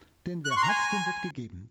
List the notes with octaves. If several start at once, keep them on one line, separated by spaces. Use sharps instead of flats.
F#6
C#6
C6
A#5
G#5